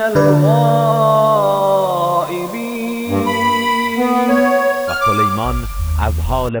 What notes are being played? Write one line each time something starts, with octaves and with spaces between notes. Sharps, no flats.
D3 B4 D5
G2
B5
B3
C#5
F6
D6
A1
G1
D#2
E1